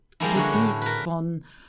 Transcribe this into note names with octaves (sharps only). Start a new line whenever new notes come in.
F3 G3 G#3 A#3 D#4 E4
D3 G#3 F#4 C#5
A2
A#4 B4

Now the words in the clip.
Kritik, von